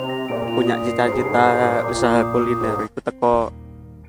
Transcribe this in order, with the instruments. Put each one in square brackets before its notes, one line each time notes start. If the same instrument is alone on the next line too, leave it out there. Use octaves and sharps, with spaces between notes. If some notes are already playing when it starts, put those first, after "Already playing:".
Already playing: [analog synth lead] C3 [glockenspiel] F7
[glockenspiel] A#6
[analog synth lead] A#2 [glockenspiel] D7
[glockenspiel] F7
D#6
C7
[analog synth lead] G#2 [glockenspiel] D#6
[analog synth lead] G2
[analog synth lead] G#2 [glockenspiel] C7
[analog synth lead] G2 [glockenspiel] G6
[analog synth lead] G#2
[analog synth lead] G#2 [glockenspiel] D6
[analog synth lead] A#2
[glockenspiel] D6
A#5
D#6
D#6
[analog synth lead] G#2 [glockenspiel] D#6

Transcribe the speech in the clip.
punya cita-cita usaha kuliner. Itu teko